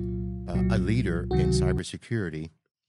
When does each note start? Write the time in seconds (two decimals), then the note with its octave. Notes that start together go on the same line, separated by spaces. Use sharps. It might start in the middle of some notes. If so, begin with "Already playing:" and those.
Already playing: C2 A#2 F#3 F4
0.52 C2 A#2 F#3
1.31 C#2 C3 D#3 F#3 F#4